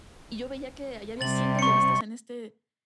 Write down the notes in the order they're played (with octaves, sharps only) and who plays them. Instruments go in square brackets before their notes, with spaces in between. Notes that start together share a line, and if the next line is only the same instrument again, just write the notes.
[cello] C3 G3 [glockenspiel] A6 F#7
[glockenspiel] C#6 C#7